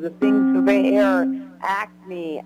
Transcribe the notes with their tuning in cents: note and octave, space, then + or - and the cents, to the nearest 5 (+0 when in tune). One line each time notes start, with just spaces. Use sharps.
C4 +25